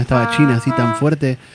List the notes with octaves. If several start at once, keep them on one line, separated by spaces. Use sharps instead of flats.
A#3
E4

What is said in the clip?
estaba China así tan fuerte,